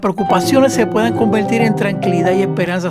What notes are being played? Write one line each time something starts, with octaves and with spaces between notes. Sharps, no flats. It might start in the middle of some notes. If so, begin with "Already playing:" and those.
G5
F3 F#5
A2
A2
F3
F3
A2
C3 G5
G3
G5
C3
D#3 F#5
C3
G3
C3 F5
F#3
F#5
C3
D#3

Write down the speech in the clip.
preocupaciones se puedan convertir en tranquilidad y esperanza